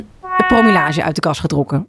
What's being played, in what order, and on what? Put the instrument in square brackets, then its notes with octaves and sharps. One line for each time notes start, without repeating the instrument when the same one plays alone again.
[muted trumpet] F#4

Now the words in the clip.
een promilage uit de kast getrokken.